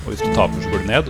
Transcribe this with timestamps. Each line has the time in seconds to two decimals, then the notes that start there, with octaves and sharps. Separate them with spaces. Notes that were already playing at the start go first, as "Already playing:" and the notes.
0.19 A2 E3 A3 A4
0.61 A4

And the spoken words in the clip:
Og hvis du taper, så går du ned.